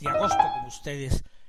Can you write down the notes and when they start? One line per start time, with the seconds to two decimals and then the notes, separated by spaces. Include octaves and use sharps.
0.06 E6
0.14 D#5
0.23 E6
0.31 G5
0.39 G#5